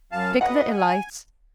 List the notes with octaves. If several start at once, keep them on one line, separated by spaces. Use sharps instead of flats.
F#2 F5 A5
B4 D#5 F#5
G#5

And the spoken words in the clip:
pick the elites,